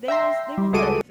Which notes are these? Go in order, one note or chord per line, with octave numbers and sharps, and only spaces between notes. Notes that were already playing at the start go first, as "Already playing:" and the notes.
E5 G5 A#5 C6
G3
C#2 G#3 F#4 A4 D6 D#7